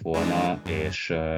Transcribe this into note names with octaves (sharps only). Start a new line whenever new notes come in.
E3 G#3 D4
F#2